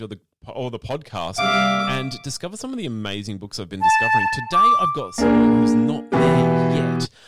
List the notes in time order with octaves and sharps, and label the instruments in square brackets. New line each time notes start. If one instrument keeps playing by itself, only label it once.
[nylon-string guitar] C3 G3 [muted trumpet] E5 [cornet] F5 [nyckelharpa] D6
[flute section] A5
D6
[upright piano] A#3 D4 G#4 A#4
B2 E3 B3 G4